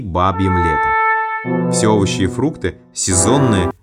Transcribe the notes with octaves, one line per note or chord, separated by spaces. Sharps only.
A4
B2 F3
G2 E3 G3 C4 G4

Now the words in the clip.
бабьим летом. Все овощи и фрукты сезонные,